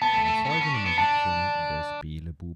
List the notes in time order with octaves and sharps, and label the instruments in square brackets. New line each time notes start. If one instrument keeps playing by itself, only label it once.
[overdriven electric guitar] B3 [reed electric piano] A5
[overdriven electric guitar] A3
A3
C#4
B3
C#4
D4
B3
[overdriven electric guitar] D4 [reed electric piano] A5